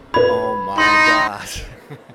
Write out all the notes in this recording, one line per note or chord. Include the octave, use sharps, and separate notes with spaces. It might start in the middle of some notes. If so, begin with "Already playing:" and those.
B4 B5 G#6
D#4 C6 D#6 A6